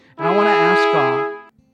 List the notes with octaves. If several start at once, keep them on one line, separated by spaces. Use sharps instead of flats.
E4 G#4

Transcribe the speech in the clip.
and I want to ask God